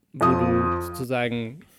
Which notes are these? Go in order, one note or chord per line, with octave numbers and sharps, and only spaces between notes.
F2 F3 D#6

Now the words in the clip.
wo du sozusagen